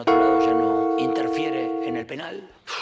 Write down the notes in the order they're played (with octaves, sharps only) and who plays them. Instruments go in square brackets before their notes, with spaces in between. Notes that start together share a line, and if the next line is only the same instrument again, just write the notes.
[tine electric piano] E4 A4 A#4 F5 F#5 C#6